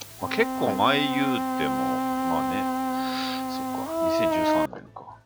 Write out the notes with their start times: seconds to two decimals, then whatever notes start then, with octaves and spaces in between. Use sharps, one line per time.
0.24 C4
3.86 E4
4.32 D#4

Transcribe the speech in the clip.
まあ、結構前言うても、まあね、そっか、2013年か。